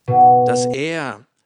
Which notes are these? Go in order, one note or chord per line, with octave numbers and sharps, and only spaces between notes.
B2